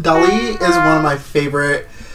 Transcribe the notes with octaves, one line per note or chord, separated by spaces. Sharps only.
F#4
F4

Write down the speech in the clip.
Dali is one of my favorite